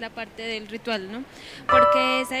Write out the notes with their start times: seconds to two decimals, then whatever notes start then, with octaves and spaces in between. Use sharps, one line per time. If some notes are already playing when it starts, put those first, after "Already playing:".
1.69 D5 B5 E6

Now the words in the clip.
la parte del ritual, ¿no? Porque esa